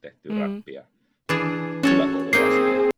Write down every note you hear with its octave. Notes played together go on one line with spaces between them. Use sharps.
E3 D4 G#4
C#4 F#4 A4 C#5
A#3 C4 D#4 G#4 G5 C7